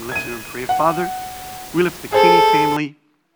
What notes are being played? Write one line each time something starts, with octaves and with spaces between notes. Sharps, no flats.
G#6 D#7
F#5
G#4 A4 C5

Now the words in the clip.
and lift them in prayer? Father, we lift the Kenny family